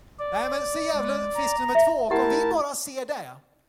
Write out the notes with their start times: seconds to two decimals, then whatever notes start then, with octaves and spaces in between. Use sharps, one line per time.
0.19 D5
0.94 G#3
1.36 A#5
1.75 E5
2.11 A3 E4 G4 A#4 F#5 A5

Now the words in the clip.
Nej men se djävulen, fisk nummer två, och om vi bara ser det,